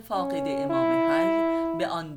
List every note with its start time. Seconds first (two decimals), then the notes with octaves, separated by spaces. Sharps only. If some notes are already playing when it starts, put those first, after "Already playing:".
0.15 C#4
0.70 E4